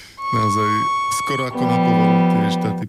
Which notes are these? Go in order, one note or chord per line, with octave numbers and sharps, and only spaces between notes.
C#6
F3 G3 B3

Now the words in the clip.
naozaj skoro ako na povel tie štáty